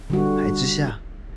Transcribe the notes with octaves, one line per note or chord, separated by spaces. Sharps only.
D3 G3 F#4